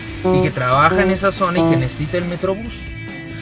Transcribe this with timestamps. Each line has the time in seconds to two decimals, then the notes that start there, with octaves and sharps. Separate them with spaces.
0.24 F#3
0.91 F#3
1.57 E3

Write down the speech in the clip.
y que trabaja en esa zona y que necesita el Metrobús.